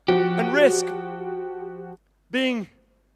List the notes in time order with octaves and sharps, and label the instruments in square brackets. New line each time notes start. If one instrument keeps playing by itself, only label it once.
[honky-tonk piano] F3 F#4 [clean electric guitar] G4